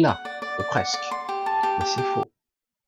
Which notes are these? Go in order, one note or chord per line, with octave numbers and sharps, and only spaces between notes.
F#5
D5
D5
D5
F#5
D5
C6
G4
A5
G4
G4
G4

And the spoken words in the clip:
là, ou presque. Mais c'est faux.